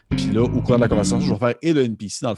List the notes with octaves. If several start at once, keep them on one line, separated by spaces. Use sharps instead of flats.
F#1 F#2 C#3 C4
G#1
C3 G3 A#3 B3
F#1 B1 E2 D4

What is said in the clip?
Puis là, au cours de la conversation, je vais faire et le NPC, dans le